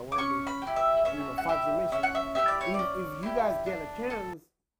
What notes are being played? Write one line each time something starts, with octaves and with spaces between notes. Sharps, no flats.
D6
C#4 C#6
B5
E4 G4
E5
C#4 E5
F#5
E4 G4 E5
C#4 E5
F#5
E5
E4 G4 E5
D5
C#5
C#4 D5
E4 G4
D4
A4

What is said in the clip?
want to be Exactly. you know five dimension Yeah. if if you guys get a chance,